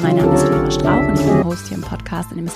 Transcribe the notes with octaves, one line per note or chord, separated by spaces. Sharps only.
C#3 F#3 C#4 F4
D3 C4 G4 A4 A#4
C#5
C#3 D4 C#5 E5
D3 C#4
F#3 A3 C4 G4 G#4 D#5